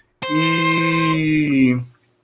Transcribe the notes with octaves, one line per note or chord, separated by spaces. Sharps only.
C5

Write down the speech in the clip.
e,